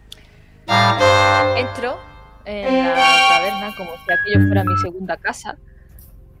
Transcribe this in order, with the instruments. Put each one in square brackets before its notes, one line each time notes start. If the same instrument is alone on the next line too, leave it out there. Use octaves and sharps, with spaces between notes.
[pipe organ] A2 G3 [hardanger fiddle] F5 A#5
[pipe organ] G2 [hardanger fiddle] C5
[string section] C4
G5 C#6 F6
[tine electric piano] G#6
G2
E6